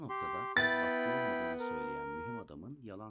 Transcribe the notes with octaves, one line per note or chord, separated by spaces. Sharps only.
G4 C6
B3 E4 G5 B5 A6
A#4